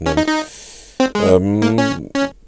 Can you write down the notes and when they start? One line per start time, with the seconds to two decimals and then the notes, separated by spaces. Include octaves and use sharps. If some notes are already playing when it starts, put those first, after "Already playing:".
0.06 C#4
0.17 D#4
0.28 D#4
1.00 C4
1.15 G#3
1.62 A#3
1.78 C#4
2.15 C#4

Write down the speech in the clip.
nennt. Ähm,